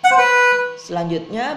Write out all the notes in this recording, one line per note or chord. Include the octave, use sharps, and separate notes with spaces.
F#5
C5
B4